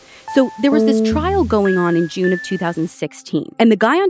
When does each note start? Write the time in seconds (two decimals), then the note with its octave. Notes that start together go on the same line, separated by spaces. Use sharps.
0.28 A5
0.72 A3
1.12 E2
1.65 G#6
2.24 A6